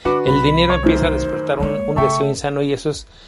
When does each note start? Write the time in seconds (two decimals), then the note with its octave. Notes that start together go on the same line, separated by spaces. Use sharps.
0.05 D3 D4 F#4 B4 D6
0.27 C2 B5
0.70 C#5
0.83 A1 F#2 D#3 C5
1.60 G#3 A#3 C#5
1.96 C#3 A3 A4 E5 G5 C#6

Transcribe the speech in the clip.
El dinero empieza a despertar un, un deseo insano y eso es,